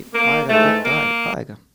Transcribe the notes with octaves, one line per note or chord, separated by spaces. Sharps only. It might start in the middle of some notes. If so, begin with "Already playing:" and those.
A#3
G#2 E3 G#3 A3
A#3